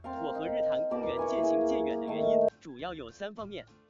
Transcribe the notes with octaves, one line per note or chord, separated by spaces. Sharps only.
C4 A#4 F5
D#4
B2 A#4 D5 D6
E4 G#5 C#6
A#3 G#4
D#3 A3